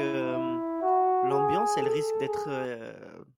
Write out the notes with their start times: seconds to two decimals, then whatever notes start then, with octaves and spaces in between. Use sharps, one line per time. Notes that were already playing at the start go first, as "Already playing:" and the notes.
Already playing: E4
0.34 E4
0.82 F#4
1.30 G#4
1.78 A4
2.27 G#4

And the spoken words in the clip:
euh, l'ambiance, elle risque d'être, euh,